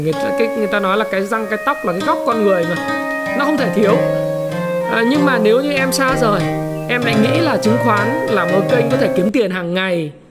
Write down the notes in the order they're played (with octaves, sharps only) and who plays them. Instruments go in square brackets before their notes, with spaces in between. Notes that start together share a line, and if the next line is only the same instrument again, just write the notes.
[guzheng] C#4 [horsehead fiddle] C#5
[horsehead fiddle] D#5
[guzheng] D#4 [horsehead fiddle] C#5
[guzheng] D#4 [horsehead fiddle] D#5
[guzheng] D#4
C#4
D#4
G3
F3
F3
[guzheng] D#3 [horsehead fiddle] C#5
[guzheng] F3 [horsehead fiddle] C5
[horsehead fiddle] A#4
[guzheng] F3 [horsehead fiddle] G4
[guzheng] F3
D#3
D#3
[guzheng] C#3 [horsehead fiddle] F4
[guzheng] C3
A#2
[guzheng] C3 [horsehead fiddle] G4
[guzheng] A#2 [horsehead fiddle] A#4
[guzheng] C3
[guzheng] C3 [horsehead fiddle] D#5
[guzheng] D#3
[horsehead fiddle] C#5
[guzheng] C#3
[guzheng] C3 [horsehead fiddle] C#5